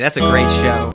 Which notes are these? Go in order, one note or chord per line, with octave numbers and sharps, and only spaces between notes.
E2 E3 G3 G#4 C#6 D6